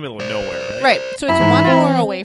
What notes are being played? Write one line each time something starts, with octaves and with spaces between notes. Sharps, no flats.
C5 D5
F#2 E4
G#2 E3
C4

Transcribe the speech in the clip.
middle of nowhere, right? Right. So it's one hour away